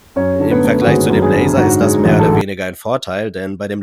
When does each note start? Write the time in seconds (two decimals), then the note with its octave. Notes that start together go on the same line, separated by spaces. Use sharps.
0.16 F#2 C#4 C#5
0.40 D3 A4
0.51 B3 B4
0.64 A3
0.81 F#4
0.87 G#1 G#4
1.10 F#2
1.22 G#4
1.33 D3
1.57 G#2 F#4
1.80 G#3
2.05 A1
2.19 A4